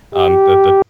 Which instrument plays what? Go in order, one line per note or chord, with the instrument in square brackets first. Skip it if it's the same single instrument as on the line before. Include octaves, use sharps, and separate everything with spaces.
[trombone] G4